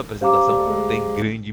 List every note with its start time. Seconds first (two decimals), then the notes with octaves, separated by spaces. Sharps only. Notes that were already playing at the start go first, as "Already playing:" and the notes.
0.21 C#4 G4 C5 F5 A#5 D6
0.44 G3
0.58 A3
0.67 G#3